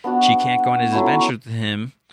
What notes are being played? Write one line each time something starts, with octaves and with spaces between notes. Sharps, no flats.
B3 D4 F#4
F#3 A3 C#4 E4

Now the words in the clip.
She can't go on his adventures with him,